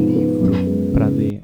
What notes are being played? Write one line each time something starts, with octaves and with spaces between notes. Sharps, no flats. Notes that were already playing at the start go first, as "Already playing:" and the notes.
Already playing: G#2 F3 G#3 B3
B3
F#2
G#3
C#3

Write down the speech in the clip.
livro para ler